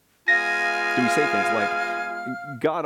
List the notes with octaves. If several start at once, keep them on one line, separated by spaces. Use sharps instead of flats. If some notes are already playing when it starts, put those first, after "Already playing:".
G#3 B3 F4 F5 G#5 F6 A#6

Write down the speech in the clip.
Do we say things like, God,